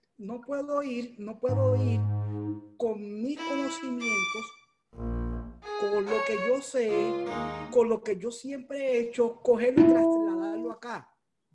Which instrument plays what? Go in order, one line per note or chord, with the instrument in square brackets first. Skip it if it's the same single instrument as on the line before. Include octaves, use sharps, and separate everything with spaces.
[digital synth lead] G#2
[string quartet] E4
D6
[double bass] A#1
[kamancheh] G#4
C#5
[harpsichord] C#2 [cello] F4
[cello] D#2 D#4 [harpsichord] G#3 A#3
[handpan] E4